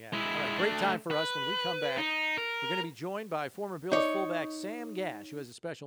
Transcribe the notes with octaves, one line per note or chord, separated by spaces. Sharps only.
G#3 E4
A3 D4
B4
D#4
A#4
D#4 C#5